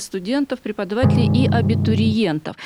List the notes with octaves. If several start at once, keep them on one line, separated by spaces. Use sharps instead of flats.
G2 C3 D#3 G#3